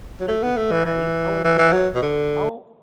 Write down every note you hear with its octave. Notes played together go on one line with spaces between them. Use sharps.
F#3
A3
B3
A3
E3
E3
E3
E3
F#3
B2
D3